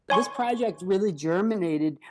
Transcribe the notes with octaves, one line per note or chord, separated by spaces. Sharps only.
C#5 G#5 C6 C#6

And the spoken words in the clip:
This project really germinated